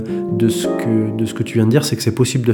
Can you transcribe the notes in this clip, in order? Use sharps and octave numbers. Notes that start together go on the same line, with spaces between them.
G3 F4
F3
C#4 E4 G4 A4 C#5 D#5